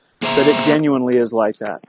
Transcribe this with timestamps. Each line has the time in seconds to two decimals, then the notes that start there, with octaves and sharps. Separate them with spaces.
0.23 A#3 G#4 C5 E5 A#5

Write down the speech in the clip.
but it genuinely is like that.